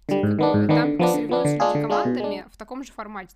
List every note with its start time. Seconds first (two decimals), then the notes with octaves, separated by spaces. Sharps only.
0.09 D3 G3
0.23 G#2
0.39 D#3 B3 D4
0.54 G#2
0.69 D#3 B3 D4
0.84 D3
0.99 F3 B3 D4
1.14 D3
1.29 F3 B3 D4
1.45 D3
1.60 G#3 D4 F4 G#4
1.75 D3
1.90 G#3 D4 F4 G#4
2.05 B2
2.20 G#3 D4